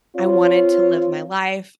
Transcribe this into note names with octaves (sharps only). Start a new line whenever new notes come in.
C4 F4 C#5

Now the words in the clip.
I wanted to live my life.